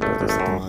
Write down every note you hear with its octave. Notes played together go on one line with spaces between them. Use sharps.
G#1 A3
G#1
A3
F#2